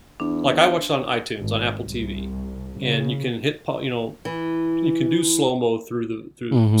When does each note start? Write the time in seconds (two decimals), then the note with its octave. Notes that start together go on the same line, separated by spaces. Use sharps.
0.20 E2 D4
1.39 G#1
1.78 C2
2.79 C#3
4.25 E3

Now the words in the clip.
Like I watched on iTunes on Apple TV, and you can hit you know you can do slow mo through the through Mhm.